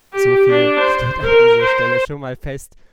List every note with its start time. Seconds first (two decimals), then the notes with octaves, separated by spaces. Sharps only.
0.14 G4
0.50 D4
0.80 C5
1.23 A#4
1.62 C5